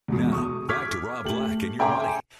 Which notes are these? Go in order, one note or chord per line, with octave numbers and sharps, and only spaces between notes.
E2 G#2 B2
C#6 D#6
C#6 D6 F6 G#6 B6
A3 G4 F#7
E5 G5 G#5 A#5 C6 D6